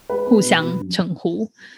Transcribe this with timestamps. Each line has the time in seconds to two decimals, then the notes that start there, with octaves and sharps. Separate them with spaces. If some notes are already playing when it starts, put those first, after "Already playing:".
0.10 G#3 B4
0.27 B3
0.42 B2
0.59 B2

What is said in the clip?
互相称呼。